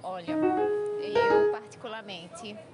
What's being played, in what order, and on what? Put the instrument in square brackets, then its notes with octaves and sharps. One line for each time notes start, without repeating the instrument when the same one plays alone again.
[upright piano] D#4
F#4
G#4
A#4
G#4